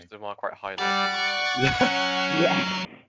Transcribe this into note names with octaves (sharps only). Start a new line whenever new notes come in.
G3 D5 F#5
C#6
F#3 C#4